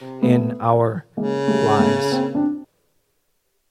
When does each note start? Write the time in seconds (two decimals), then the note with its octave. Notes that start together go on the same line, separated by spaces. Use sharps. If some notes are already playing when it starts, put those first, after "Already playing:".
Already playing: C3
0.22 A3 B3
1.17 C#3 G#3 A#3
1.48 G3 A3
1.79 A3 B3
2.11 A#3 C4
2.35 C4 D4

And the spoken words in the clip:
in our lives.